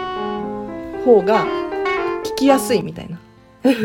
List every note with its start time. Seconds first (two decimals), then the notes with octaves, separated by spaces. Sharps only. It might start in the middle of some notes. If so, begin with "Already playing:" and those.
Already playing: F#4
0.16 G#3
0.43 C4
0.68 E4
0.93 G4
1.20 G4
1.34 F#4
1.45 D#4 F4
1.72 G4
1.86 F#4
1.97 F4 A4
2.23 A4
2.49 G#3 F#4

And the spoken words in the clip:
方が聞きやすいみたいな。